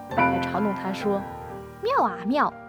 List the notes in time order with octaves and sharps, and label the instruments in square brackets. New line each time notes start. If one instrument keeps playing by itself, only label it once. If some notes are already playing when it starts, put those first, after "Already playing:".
[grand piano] F2 C3 F5 B5 F#6 D7